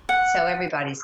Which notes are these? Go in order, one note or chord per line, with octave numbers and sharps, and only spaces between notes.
F#5